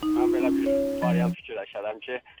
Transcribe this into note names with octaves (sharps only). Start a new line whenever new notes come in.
D#4
F4
C#4
C#5
F3